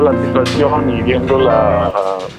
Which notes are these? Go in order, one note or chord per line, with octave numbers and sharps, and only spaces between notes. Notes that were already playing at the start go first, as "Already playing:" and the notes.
Already playing: F2
A#2 C5
A#2
G#1 A#4
G#1
F1
F1
D3 C5
D5
F1
D#5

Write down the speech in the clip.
la situación y viendo la,